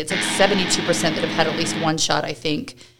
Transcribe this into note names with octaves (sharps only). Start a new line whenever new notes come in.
E2 G#2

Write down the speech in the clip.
It's like 72% that have had at least one shot, I think.